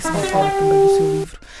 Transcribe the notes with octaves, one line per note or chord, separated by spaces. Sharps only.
D#4
G3
F#4
F#3
G4